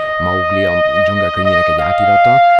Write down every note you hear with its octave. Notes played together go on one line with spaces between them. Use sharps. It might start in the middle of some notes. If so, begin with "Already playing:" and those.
Already playing: D#5
D#5
F5